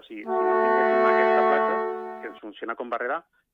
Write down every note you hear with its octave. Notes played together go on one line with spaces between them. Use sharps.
A3 F#4